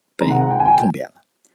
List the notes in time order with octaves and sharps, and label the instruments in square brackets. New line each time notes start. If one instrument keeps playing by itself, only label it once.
[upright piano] C3 D#3 G#3 C4 A#5
F#5
F#5
G5
G#5
G5